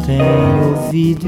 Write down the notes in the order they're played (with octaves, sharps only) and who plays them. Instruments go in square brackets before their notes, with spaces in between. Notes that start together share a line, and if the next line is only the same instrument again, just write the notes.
[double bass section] E2 [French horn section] C3 B3 [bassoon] D#3 [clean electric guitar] D#5